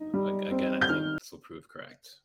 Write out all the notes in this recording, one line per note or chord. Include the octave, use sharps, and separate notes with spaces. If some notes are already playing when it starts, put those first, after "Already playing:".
Already playing: D#4
G3
C4
G6
D#3 F6